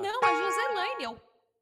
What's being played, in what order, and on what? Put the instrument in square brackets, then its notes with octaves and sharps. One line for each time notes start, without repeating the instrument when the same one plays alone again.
[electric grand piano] A#4 G#5 C#6 F6 C#7 D#7